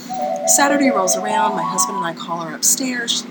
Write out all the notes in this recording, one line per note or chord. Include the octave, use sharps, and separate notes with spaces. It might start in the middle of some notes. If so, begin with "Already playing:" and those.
F#5
D5
E5
F#5
C#5
C#5
F#5
E5
F#5
A5
B5
C#6
B5